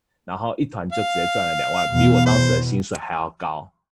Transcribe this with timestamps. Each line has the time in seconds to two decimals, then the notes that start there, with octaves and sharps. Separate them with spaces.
0.92 F5
1.90 E2 B2
2.26 C5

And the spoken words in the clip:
然后一团就直接赚了两万，比我当时的薪水还要高，